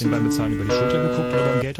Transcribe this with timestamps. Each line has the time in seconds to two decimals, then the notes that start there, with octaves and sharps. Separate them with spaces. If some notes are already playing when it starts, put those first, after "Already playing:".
0.04 D3
0.69 B2
1.33 B2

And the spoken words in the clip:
den beim Bezahlen über die Schulter geguckt oder beim Geld